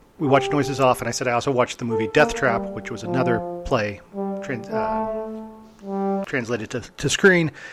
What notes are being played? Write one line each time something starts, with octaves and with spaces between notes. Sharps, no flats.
G4
A4
A#3
G3
F3
G3
A3
G3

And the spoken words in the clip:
we watched Noises Off, and I said I also watched the movie Death Trap, which was another play uh, translated to, to screen,